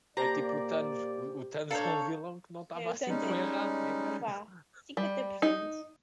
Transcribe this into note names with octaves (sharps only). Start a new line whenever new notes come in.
A#2 A#3 G4 C5 D5 G5 A#5
D4 A4 C#5 F5 A#5 G6
G3 G#3 C#4 D#4
G3
D#4